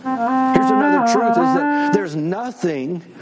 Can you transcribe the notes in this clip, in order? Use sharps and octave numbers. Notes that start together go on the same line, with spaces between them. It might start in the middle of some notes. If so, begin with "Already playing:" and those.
C4
A#3
C4
D4
A#3
C4
A#3
A#3
C4
D4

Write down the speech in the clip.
Here's another truth is that there's nothing